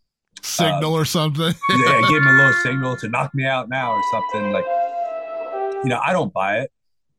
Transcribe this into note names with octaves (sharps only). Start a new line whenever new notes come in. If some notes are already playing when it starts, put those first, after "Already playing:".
C#6
F4
B5
C5
F5
E5
G4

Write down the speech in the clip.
signal uh, or something. yeah, gave him a little signal to knock me out now or something. Like, you know, I don't buy it,